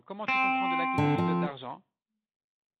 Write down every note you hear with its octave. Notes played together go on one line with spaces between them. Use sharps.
C4
D3
F3